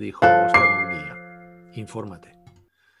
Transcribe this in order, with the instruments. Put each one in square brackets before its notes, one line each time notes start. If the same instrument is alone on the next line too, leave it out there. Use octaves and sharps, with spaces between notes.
[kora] F3 A4 [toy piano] C5 C#5 [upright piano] F5 F#6
[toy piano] D6 [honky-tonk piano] C7